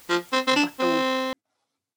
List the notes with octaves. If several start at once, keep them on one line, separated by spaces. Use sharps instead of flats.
F3
C4
C4
D4
C4